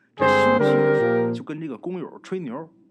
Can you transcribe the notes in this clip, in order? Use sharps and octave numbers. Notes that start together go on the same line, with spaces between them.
G2 D3 G#3 C4 G#4 C5
D3 G3 C4 G4 A#4
A#2 F3 A#3